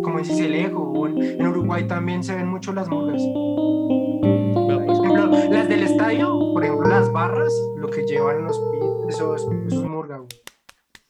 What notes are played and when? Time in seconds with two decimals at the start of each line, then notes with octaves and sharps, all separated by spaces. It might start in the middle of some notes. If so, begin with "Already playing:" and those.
Already playing: F3 F4 G4
0.30 D#4
0.95 D#4
1.17 C4
1.39 C4
1.61 A2 G3
2.92 D4
3.14 C4
3.35 D4
3.57 D#4
3.90 C4
4.23 A2 G3 D4
4.56 F4
4.89 F4
5.00 F4
5.10 D#4
5.32 D4
5.54 D4
5.86 D4
6.19 D4
6.41 D#4
6.63 A4
6.85 A#2 G3 A#4
8.16 A#4
8.49 A4
8.81 G4
9.14 A4
9.47 A2 F3
9.72 C4